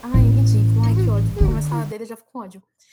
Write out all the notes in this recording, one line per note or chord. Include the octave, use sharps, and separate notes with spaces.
A1
D3